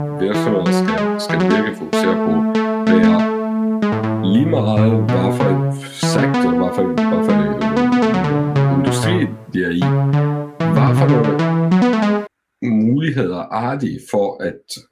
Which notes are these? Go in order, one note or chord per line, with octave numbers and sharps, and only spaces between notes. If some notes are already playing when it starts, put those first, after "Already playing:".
Already playing: D3
E3
F#3
A3
G#3
E3
F#3
A3
A3
A3
A3
A3
A3
G#3
A2
A2
A2
B2
C#3
E3
C#3
B3
A3
G#3
A3
B3
B3
A3
F#3
D3
C#3
B2
A2
C#3
D3
E3
C#3
B2
C#3
D3
D3
E3
F#3
B3
A3
G#3